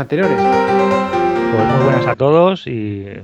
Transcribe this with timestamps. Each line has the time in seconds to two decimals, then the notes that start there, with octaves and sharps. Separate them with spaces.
0.23 G3 A#4
0.38 G4
0.44 C4
0.52 A#4
0.67 G3 G4
0.79 C5
0.90 C4 C5
1.13 F3 G4
1.36 A#3
1.59 D3 G4
1.69 D5
1.80 F3 C5
1.92 C5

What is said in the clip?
anteriores. Pues muy buenas a todos y